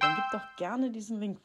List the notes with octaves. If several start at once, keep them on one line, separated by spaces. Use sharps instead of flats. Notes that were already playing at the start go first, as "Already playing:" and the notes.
G5 C6 E6 G6